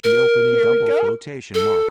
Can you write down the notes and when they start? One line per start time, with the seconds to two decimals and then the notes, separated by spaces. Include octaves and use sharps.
0.04 A#4
1.55 A4